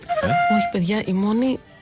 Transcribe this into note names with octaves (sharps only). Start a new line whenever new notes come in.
F5
D#5
C#5
F5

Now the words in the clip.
Ε; Όχι, παιδιά, η μόνη